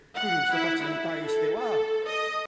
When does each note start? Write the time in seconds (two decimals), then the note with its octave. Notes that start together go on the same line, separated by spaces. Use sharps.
0.15 F#5
0.52 E4
0.82 E4
1.23 A4
1.58 A4
2.06 D#5